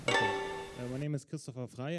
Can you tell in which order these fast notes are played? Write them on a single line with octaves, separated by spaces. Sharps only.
C#5 G4 A5